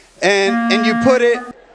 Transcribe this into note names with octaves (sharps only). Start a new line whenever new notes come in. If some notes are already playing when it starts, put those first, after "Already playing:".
A#3
B3